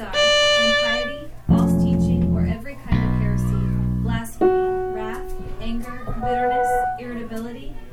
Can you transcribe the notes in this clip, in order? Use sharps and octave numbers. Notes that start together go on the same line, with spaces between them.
D5
E1 F3 A3 C#4
B1 B2
F#4
B4 F#5